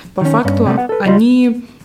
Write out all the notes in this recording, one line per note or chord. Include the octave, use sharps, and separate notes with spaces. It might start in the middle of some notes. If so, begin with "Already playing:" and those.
D#3 C#4
G2 C#4
C3 F#3 G3 A3
B3 F#5
A4 B4
C#2 G3 F4 D#5 C6